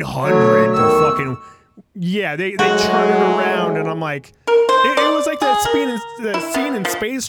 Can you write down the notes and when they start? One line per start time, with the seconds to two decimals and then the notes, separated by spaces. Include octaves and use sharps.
0.23 D3 F#3 A3 C#5
0.73 E2 D#3 C#6 E6
2.59 D2 A2 F#3 G#3 F#4 G#4
4.47 A#4
4.69 C5
4.97 D5
5.42 G#4
5.65 A#4
6.34 E4
6.54 B3
6.85 F3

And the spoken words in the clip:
hundred to fucking, yeah, they they turned it around, and I'm like. It, it was like that scene, in, that scene in Space